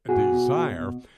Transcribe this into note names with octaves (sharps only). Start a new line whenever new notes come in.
B2 F#4 G#4
B2
B2
B2